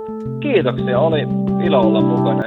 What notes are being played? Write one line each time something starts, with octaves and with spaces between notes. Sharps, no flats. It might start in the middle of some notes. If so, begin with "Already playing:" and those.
Already playing: A4
A3
C3
A3
C3
G3 G4
C3
C3
G3
G3 G4
G3 G4
G3 E4
C3 D4
C3 G4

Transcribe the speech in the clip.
Kiitoksia, oli ilo olla mukana.